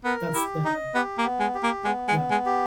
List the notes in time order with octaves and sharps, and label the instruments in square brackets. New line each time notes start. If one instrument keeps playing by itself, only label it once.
[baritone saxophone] B3 [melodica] A#4
[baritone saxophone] E4 [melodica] G4
[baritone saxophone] D#4 [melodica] D#5
[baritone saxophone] B3 [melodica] G4
[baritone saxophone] A#3
[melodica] B3
[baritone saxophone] G#3
[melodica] G4
[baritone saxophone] A#3
[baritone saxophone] G#3 [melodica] B3
[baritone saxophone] G#3
[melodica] B3
[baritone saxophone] G#3
[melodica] G4